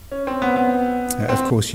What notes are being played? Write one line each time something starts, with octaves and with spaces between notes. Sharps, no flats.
C#4
C4
B3
B3
C4